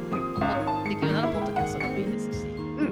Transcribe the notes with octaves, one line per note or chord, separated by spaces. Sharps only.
D#6
C#2
C#5
A5
C#7
D#3
E4
G5
F#5
C#7
G3